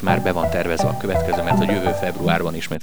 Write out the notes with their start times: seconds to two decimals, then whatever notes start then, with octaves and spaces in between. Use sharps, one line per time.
0.08 B2 G3 D5 G5
0.43 E2 B4 E5
0.79 B2 G3 D5 G5
1.14 E2 B4 E5
1.33 D5 G5
1.50 B2 E5 A5
1.54 G3
1.69 B4 E5
1.86 G2 D5 G5
2.22 E3 G3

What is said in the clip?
már be van tervezve a következő, mert a jövő februárban ismét